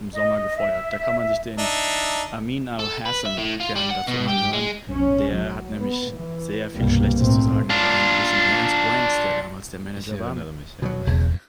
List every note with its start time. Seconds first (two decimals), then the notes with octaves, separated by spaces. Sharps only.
0.14 D#5
0.57 E5
1.58 D4 D#4 E5
2.79 A4
3.06 B4
3.26 E5
3.38 A2
3.61 F4
3.76 G3
3.91 F#5
4.08 B2
4.28 G4
4.53 G#3
4.88 B1 C#4
5.32 F#3
5.79 B3
6.12 E3
6.75 C2 G2 B2 G3 A#3
7.19 A1 B2 A3 A#3 C4
7.70 D4 F4
10.82 B2 F3 F#3
11.07 E1 B1 C#3